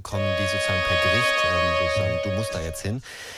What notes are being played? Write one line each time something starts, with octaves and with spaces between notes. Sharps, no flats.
C#5 D#5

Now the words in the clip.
kommen, die sozusagen per Gericht ähm, sozusagen, mhm. du musst da jetzt hin.